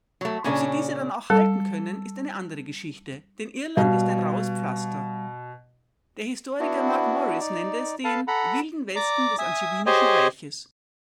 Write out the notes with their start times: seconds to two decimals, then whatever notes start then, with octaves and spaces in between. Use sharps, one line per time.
0.21 F#3 A3
0.44 A#2 C#3 C#4 D4
1.30 G3 A4
3.77 B2 G3 F5
6.60 B3 D4 E4 F#4
7.40 D#4 D5
8.04 A4 B4 F5 A5
8.28 A4 F#5 A#5 B5
8.96 D5 A#5 D6
9.38 E5 G#5 D#6
9.86 G4 G#4 C5 C#5 D#5 G#5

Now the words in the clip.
Ob sie diese dann auch halten können, ist eine andere Geschichte, denn Irland ist ein raues Pflaster. Der Historiker Mark Morris nennt es den wilden Westen des Angewinischen Reiches.